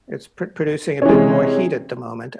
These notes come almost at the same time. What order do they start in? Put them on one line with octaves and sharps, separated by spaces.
C#4 E3 G#3 C3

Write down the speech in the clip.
It's pr- producing a bit more heat at the moment,